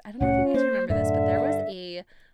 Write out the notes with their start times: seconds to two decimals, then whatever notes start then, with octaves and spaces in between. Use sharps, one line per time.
0.20 C2 A2 C#4 F#5
0.54 A#3 C5
0.89 F#2 A2 D3 E5
1.37 G2